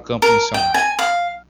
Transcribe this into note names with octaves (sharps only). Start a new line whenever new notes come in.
A#4
G5
G#5
F5